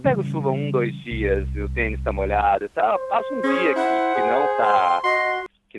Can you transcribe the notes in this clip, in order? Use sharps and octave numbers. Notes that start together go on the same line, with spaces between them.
C#3 E3 G3 C#4
C2
C5
C#4 G#4
E4 F#5
G#4
C6
F#4 D#5 C6